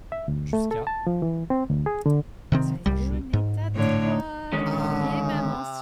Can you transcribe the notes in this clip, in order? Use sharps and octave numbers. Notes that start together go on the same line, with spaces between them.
E5
D2
A3
A4
A5
F3
E3
C4
D2
G#4
D3
C3 D#3 C4
C2 G3
G#2
A2 D3 C#5
D3 D#3 G#3 C#4